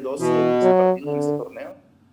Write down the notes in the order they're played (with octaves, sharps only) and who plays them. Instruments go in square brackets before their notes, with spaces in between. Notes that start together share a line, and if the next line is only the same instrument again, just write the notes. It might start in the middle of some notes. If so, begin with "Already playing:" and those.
[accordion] B2 [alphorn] E3
[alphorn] F#3
D3